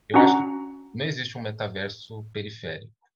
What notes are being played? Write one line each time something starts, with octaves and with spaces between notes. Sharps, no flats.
C#4 D4 F#4 F#5 A#5